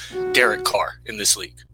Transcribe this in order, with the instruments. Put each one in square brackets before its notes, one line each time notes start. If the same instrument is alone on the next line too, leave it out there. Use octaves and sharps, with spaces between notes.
[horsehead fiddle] F#4